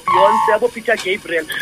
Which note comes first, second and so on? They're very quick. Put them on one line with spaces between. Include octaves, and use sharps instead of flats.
C#6 C6 A#5 A5